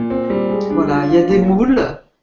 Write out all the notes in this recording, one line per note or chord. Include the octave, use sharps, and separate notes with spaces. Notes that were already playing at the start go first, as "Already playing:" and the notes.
Already playing: A#2
C4
G3
G#3
D4
F4
F4
A#2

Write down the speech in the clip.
Voilà, il y a des moules,